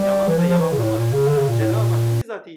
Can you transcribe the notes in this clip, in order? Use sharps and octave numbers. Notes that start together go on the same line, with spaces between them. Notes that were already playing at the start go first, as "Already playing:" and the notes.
Already playing: G3
E3
F3
F3
E3
C#3
A#2
A2
A#2
C#3
D3
C#3
A#2
A2
A#2